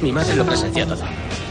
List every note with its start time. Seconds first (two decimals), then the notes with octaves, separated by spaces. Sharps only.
0.22 A2 F#4
0.31 G4
0.39 E3 F#4
0.48 E4
0.57 A2
0.75 E3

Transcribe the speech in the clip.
Mi madre lo presenció todo.